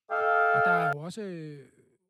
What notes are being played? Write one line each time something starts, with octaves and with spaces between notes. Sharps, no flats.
A4 D#5 F5 G5